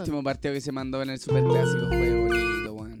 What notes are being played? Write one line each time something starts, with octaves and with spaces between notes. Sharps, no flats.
C3 A4
F3 A#4
F#6
A#1 F4 C7
D6 F#6 C7 D#7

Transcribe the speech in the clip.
último partido que se mandó en el Superclásico fue bonito, weón.